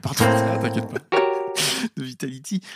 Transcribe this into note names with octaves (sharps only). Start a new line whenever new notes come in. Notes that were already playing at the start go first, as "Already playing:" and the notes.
A2 A#3 C4
F#4 G4 A#4 C#5